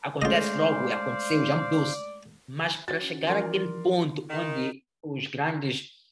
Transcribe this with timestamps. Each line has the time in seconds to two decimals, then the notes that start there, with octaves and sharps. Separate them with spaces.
0.22 G#3 A3 C#4 F4 C5 D5 D#5 F5
2.88 C#4 F#4 A6
3.27 E3 F3 A#4 D5 C6
4.29 D#3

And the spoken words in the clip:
Acontece logo, aconteceu, já mudou-se. Mas para chegar àquele ponto onde os grandes